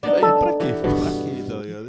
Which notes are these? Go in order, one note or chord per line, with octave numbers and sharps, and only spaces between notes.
B3 D4 D#4
A4
E3 B3 G4
G2 B2 B3